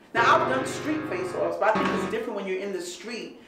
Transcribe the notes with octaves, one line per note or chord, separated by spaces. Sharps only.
G1 B2 F4 F#4 G#4 C5
G1 F#3 G3 E4 C#6 D#6